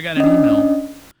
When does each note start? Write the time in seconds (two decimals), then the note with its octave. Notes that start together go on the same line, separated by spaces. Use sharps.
0.17 C#4
0.20 D#5
0.24 D4